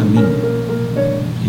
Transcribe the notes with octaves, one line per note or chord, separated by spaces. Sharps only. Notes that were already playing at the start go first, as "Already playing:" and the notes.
Already playing: D3
C#4 A#4
A#3
A#3
D4 C#5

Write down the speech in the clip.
minha. E